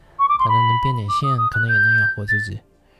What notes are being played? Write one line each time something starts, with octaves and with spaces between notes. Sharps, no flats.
C#6
D6
C6
B5
D6
D#6
D#6
F#6
G6
A6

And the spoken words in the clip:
可能能变点现，可能也能养活自己。